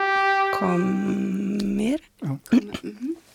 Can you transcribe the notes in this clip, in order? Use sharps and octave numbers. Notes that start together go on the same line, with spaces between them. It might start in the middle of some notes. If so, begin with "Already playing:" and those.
Already playing: G4